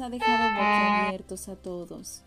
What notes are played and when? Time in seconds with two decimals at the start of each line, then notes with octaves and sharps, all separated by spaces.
0.21 A4
0.56 G#3